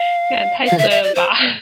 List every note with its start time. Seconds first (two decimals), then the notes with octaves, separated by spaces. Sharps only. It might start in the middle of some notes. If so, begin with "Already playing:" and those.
Already playing: F5
0.66 F5
0.78 E5
0.90 E5
1.03 D5
1.15 C5